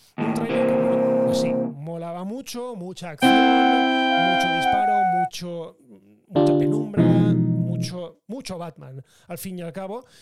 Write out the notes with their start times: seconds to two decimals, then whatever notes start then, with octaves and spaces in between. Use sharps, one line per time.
0.18 D#2 A2
0.49 C3 E3 A#3 C5
3.22 C4 E4 F#5 G5
4.10 F5
4.64 F#5
6.35 D3 D4 F4 G4
6.97 B2 E3 F3 G#3 D#4